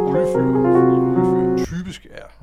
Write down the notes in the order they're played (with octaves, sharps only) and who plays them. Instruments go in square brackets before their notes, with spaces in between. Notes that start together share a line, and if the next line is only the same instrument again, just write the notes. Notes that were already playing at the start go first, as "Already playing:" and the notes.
Already playing: [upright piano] F#3 G#4
C5
C3 A#4
G#4
F4
C3 F#4
F#3